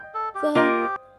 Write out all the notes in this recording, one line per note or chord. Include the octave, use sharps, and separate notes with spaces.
A4
G4
A#3 F4 G4 A#4 D#5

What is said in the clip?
Vâng.